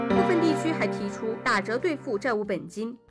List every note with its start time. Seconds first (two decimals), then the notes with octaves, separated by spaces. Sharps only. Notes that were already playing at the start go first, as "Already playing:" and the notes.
Already playing: C3 A#3
0.10 G3
0.16 A#3